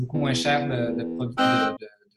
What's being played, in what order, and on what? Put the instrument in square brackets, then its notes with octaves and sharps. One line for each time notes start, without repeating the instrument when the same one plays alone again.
[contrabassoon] E2
E2
[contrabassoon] G#1 [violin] C4 D#5 [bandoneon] G5 E6 F#6